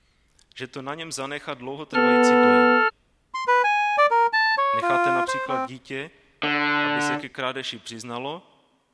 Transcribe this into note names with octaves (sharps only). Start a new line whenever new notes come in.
B3 A4 F6
C6
B4
G#5
D5
A#4
A5
C#5
F4
C5
C4
D3